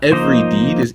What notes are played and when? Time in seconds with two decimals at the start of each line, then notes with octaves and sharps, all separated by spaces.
0.12 F3 A#3 D#4 C5 D#5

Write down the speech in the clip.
every deed is